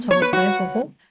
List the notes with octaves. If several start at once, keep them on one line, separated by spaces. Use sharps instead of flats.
C#5
B4
F#4